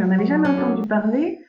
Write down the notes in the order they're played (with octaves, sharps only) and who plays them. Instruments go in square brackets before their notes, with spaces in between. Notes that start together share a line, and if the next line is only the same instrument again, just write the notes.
[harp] F#3
[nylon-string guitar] C#4
[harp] A#3 D4 F#4 A4